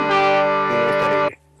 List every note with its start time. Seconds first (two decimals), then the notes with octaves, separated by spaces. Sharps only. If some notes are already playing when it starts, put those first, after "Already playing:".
Already playing: D3 G3 D4
0.10 G4